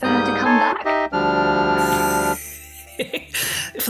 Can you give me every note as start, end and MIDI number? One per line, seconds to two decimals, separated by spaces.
0.04 0.44 44
0.04 0.44 55
0.04 0.44 58
0.04 0.44 87
0.04 0.44 91
0.45 0.72 63
0.45 0.72 69
0.45 0.72 73
0.45 0.72 80
0.45 0.72 81
0.45 0.72 84
0.85 1.05 63
0.85 1.05 67
0.85 1.05 75
0.85 1.05 76
1.12 2.32 38
1.12 2.32 53
1.12 2.32 55
1.12 2.32 62
1.12 2.32 89